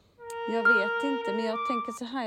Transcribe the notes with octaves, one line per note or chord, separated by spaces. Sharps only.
A#4
F6
A#4
D6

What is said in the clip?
Jag vet inte, men jag tänker så här.